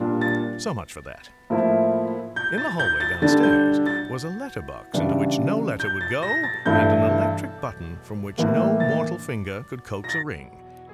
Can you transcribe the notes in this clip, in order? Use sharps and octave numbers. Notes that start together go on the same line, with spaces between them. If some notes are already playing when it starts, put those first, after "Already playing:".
Already playing: A#2 G3 D4 F4
A6
A2 F3 A#3 E4
G6
A6
G6
A6
D3 G3 D4 A6
G6
A6
C#3 E3 G3 D4
G6
A6
A#6
A6
G2 E3 A3 E4 G6
A2 E3 A#3
A6
A#6
A6